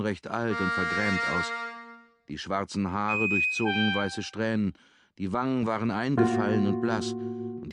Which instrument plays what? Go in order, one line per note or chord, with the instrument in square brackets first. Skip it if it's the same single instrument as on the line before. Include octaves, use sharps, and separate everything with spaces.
[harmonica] A#3
[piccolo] D#7
G5
[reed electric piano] A2 A#3 F4 F#4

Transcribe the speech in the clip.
recht alt und vergrämt aus. Die schwarzen Haare durchzogen weiße Strähnen, die Wangen waren eingefallen und blass, und